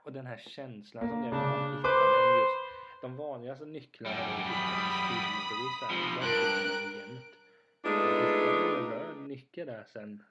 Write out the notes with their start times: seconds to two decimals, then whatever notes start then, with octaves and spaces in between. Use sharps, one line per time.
1.01 A#3
1.32 C#3 D4
1.84 B4 C5 B5 D6
4.06 F#2 G3
4.46 B5 D#6
5.90 C3 F3
6.22 G2 A#4 F#6 D7
7.84 G#3 A3 B3 D4 D#4 F4